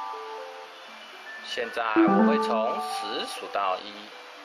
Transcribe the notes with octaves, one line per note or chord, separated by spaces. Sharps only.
E4
G3
A3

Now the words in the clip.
现在我会从十数到一，